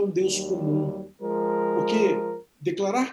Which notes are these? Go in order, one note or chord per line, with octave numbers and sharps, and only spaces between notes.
D#2 F#3 G3
F3 G#3 A#4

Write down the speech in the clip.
um Deus comum. Porque declarar